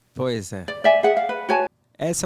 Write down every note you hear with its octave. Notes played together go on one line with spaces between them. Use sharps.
D5
D5 E5 G#5
G#4 F#5
F5
B4
F#4 C#5 G#5 A5